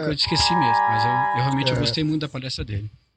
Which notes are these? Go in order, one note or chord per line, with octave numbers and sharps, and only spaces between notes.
G3 G#5 A#5 B5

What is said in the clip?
que eu esqueci mesmo, mas eu, eu realmente é. eu gostei muito da palestra dele.